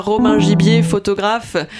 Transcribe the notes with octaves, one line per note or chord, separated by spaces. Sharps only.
B3
D4
E3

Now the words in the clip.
Romain Gibier, photographe,